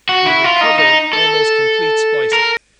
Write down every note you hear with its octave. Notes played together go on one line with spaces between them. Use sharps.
F#4
E4
F4
D#4
D#4
A4
A#4